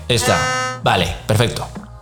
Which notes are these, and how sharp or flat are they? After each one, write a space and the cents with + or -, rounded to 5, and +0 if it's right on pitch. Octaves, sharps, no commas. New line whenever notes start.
C4 -40